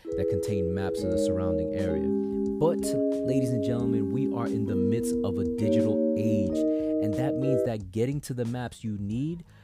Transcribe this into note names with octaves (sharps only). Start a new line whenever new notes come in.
E4 G#4 B4
G#3 D#4 A#4 C#5
G#3 C#4 G4
C#4 G#4 D#5
G#3 C#4 G4
B3 E4 A#4
A#3 D#4 G4 C#5
D#4 A#4 D#5
E4 G4 B4 D#5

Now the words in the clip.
that contained maps of the surrounding area. But, ladies and gentlemen, we are in the midst of a digital age, and that means that getting to the maps you need